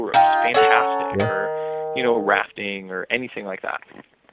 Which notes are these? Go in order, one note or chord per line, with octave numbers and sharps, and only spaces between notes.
D#4 F4 G4
C#4 A4 F#5 A#5
D#3